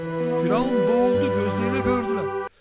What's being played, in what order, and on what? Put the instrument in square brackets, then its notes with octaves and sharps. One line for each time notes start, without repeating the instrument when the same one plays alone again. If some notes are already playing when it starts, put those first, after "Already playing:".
Already playing: [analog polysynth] E3 [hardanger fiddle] B4
[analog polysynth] B3
[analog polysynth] G3 [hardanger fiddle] B4
[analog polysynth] G3
[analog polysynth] G2 [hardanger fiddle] B4
[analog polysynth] G4
[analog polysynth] G4 [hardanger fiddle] B4
[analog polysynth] G4